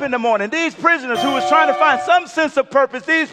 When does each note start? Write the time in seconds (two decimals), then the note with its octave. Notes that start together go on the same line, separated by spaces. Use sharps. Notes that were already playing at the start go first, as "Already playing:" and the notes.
1.15 F4 D5 D#5 F#5 G5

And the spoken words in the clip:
in the morning, these prisoners who was trying to find some sense of purpose, these